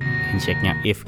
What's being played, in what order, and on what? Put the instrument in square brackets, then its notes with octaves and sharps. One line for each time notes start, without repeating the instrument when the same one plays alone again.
[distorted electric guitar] D#2 [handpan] C3 F#4 [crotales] A#6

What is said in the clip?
handshake-nya if